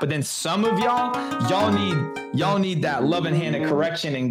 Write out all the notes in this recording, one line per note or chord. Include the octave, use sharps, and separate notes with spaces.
A4
B3
D#4
C#4
D#4
F#4
G2
G#4
A#4
G5
D#3
E2
A2
F#2
F3
A#2
D#3
G2